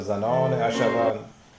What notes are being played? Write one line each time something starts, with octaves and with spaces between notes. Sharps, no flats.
E3 A4
A#3 C#4 F#4 A#4 C5